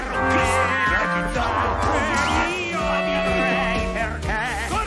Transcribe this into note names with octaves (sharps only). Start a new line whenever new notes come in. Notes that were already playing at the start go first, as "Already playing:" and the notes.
F2 F#3 G4 C5
A5 C6 E6 F#6 G#6 A#6
F3 D4 G6
E2 G2
D#2 B3 F5 B5
F#3 F#4 E5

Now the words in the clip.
rockista, draghizzando con Io vivrei perché